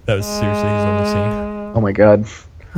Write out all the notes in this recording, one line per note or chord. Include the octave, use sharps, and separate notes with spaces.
G#3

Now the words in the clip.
That was seriously his only scene. Oh my god.